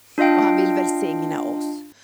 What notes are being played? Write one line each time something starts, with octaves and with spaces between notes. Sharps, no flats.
D4 F4 D#5 F5 G5